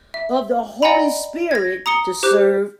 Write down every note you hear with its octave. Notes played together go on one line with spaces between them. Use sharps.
E5
D5 D#5 F#5 G#5 A#5 B5
G#6 A#6
A#5 D#6 C#7 G7
G4 C5 D6 F#6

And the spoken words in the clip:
of the Holy Spirit to serve